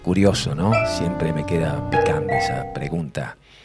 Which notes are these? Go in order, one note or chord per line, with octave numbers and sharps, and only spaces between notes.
C#2 B2
F2 D4 E5 D7 E7
F#2 B2
A#4 B4 G#5
F5 G5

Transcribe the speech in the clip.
curioso, ¿no? Siempre me queda picando esa pregunta